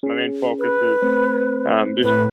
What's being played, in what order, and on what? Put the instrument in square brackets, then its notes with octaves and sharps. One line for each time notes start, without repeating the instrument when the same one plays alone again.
[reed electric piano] C#4 G#4
[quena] B4
[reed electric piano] A3 C4 C5
[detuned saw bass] A2 [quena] B4